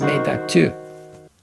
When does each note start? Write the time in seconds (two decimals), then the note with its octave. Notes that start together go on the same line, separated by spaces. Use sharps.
0.01 D#3 F#4 C5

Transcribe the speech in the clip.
made that too.